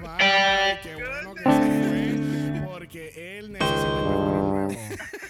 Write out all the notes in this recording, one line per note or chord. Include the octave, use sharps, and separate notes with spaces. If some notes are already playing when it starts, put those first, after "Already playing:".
D5 G5
D2 A3 C4 D4
C#2 D#3 G#3 C5 G5 C#6
G2